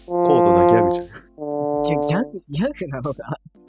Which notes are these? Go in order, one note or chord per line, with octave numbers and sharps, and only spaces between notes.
F3
D3